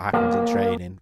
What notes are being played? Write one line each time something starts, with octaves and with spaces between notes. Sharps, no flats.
A#3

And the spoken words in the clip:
happens in training.